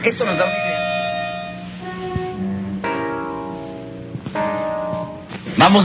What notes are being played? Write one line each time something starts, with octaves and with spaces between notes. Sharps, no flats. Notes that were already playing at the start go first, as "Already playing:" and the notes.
D#5 F5
F#4
G2
C#4 E4 G4 A#4 C5
G#3 D4 D#4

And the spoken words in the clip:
esto nos da una idea. Vamos